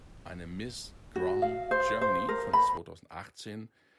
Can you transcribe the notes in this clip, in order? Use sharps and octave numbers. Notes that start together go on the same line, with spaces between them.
F#4
F5
C5
C5
A#4
B5